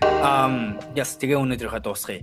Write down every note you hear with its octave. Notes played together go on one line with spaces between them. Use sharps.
D#3 G#3 G4